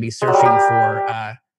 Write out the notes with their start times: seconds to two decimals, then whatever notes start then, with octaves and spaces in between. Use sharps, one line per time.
0.22 G#3
0.28 F#3
0.33 G3
0.39 A#4
0.45 G4